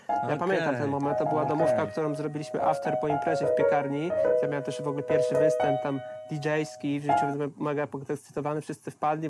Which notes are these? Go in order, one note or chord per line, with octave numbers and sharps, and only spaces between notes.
F5 G#5
G#5
D#5 F#5
F5 G#5
F5 G#5
D#5 F#5
C#5 F5
D#5 F#5
F5 G#5
C#5 F5
B4 D#5
A#4 C#5
D#5
C#5
B4 D#5
B4 D#5
B4 D#5
D#5 F#5
F5 G#5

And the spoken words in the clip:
Ja okay. pamiętam ten moment, to była okay. domówka, którą zrobiliśmy after po imprezie w piekarni. Ja miałem też w ogóle pierwszy występ tam DJ-ski, w życiu mega podekscytowany, wszyscy wpadli,